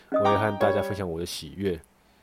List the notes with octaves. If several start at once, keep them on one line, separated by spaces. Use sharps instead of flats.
C#4 D#5 D#6
G5 A#5 D6
G3 C#5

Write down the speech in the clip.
我也和大家分享我的喜悦。